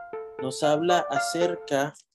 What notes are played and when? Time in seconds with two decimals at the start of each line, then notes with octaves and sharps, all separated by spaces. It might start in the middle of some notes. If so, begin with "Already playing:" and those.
Already playing: F5
0.13 A4
0.39 A4
0.64 F5
0.90 D5
1.16 F5
1.41 A4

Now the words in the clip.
nos habla acerca